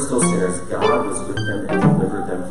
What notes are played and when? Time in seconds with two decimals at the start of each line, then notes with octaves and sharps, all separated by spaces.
0.22 F3 C#6
0.82 G#4 A4 D5 D6
1.37 A2 G6
1.69 D#3 F#3 G4
1.81 D3 E3 F#3 G#3 B3 D4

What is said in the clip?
still sinners, God was with them and delivered them